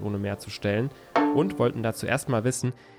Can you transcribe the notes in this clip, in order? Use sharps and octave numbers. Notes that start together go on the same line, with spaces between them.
D3 F#3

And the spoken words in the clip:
ohne Meer zu stellen und wollten dazu erstmal wissen,